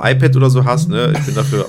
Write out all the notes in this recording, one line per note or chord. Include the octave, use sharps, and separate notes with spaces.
C3
C#3
D#3
F3
E3
D#3
D3
C#3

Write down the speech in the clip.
iPad oder so hast, ne, ich bin dafür